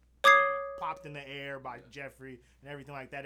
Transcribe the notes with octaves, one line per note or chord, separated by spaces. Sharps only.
C#5 D6 D#6 G#6 C7